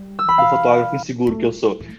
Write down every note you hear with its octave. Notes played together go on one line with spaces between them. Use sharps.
E6
B5
F5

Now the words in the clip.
do fotógrafo inseguro que eu sou.